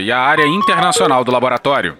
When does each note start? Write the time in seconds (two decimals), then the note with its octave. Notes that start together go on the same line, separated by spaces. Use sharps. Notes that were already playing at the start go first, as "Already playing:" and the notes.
0.37 C6
0.61 C#6
0.78 F#5
0.96 A#4